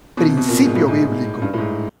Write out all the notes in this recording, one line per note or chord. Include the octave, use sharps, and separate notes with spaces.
B2
C3
B2
A#2
G#2
A2
G#2
G2
A2
G#2